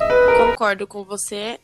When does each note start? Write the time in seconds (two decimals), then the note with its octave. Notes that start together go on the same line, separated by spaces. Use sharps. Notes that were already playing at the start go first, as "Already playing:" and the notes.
Already playing: D#5 E5
0.10 B4
0.28 A#4
0.39 A#4